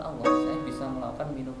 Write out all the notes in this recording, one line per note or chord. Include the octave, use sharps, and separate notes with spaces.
B3 D#4 C#5 D#6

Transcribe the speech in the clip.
Allah saya bisa melakukan minum